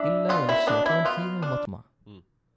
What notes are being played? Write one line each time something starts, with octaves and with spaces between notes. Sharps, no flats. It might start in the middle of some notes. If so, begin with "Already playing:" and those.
Already playing: D4 E4
B2 F4
E4
B2 D4
E4
B2 F4
D4